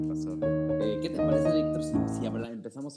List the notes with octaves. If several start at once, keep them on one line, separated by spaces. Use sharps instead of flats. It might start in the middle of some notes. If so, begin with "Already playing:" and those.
Already playing: D#2 D#3
D#2 D#3 C#5
C#5
C5
D#2 D#3 D#5
C#5
D#5
A1 A2